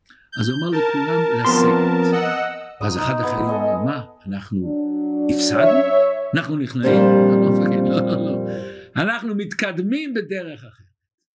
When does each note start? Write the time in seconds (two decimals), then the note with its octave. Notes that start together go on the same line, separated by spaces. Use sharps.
0.32 G6
0.72 A#4 A5
1.45 F2 B3 C6
2.12 D#5 F#5 E6
2.81 A#5 C6 D#6
2.96 D#4
3.23 B3 E5
3.47 A4 D#5 G#5
4.61 F#3 D4
5.55 C#5 E5
6.83 F2 A#2 G3 A#3 C4 D4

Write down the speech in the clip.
אז הוא אמר לכולם לסגת. ואז אחד החיילים אומר, מה, אנחנו הפסדנו? אנחנו נכנעים? הוא אומר למפקד, לא, לא, לא. אנחנו מתקדמים בדרך אחרת.